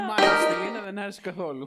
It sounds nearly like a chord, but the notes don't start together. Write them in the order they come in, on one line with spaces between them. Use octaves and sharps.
G4 D#5 A#4